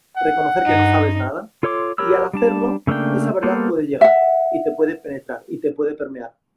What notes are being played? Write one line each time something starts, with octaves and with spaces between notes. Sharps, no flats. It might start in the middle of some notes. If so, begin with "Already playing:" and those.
F#5
G2 D#4
F4 A4 C#5 C6 D6
G4 A#4 C#5 B5 E6
G3 D4 A5
C#3 A3 A#3 D4 G5
G3 A#3 B3 A4 C5
E5 F#5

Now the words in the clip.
reconocer que no sabes nada. Y al hacerlo, esa verdad puede llegar y te puede penetrar y te puede permear.